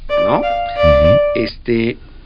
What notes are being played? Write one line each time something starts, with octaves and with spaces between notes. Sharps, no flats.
D5
F5
D5